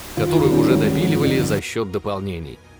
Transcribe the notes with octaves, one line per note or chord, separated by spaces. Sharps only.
D#2 F4
D#4
D#3 G3
C#4
G#1
G#2 F3
G1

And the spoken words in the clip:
которую уже допиливали за счет дополнений.